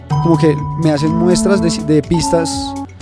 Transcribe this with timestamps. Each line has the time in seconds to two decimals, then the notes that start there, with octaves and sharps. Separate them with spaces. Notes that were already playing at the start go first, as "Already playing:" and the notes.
0.11 D3 B5
0.98 A3 B5
2.14 C#4 A5